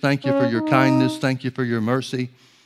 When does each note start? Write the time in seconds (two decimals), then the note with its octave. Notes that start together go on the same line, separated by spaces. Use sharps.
0.24 C#4
0.55 D#4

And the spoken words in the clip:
Thank you for your kindness. Thank you for your mercy.